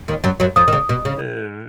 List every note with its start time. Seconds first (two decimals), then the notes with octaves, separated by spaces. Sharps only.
0.08 D#2 D#3
0.24 F#2 F#3
0.40 F#2 F#3
0.56 F2 F3 D#6
0.68 D#3
0.73 C#3
0.89 B2
1.05 C#3